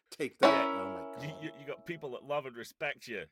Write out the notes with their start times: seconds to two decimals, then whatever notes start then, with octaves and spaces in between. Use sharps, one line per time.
0.43 C#4 D4 E4 A#4 E5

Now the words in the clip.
take that. Oh my god. you, you, you got people that love and respect you.